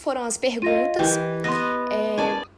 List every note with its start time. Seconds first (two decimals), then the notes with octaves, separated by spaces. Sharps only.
0.62 F4 D#5 F5 A#6 D#7
0.99 E3 G4 A#4
1.44 B3 D#5 C6 A#6
2.18 C#4 A#4 D5 G#5 A5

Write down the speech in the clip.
foram as perguntas. É,